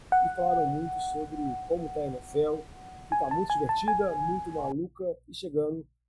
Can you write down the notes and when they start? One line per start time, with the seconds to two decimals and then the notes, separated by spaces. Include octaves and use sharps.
0.12 F#5
3.12 G#5
3.31 A5
3.50 G#5
3.69 A5
3.88 G#5